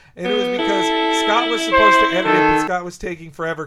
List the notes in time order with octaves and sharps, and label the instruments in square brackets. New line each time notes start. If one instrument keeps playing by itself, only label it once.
[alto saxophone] B3
[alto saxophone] E4 [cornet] A4
[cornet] C5
[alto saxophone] D#3 [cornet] A4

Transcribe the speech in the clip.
and it was because Scott was supposed to edit it, but Scott was taking forever